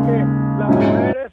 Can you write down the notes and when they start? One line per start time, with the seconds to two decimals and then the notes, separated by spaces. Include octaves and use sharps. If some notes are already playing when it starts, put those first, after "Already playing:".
Already playing: D#2 C#3 G#3
0.68 A#1 G#2 F#3 C#4 E4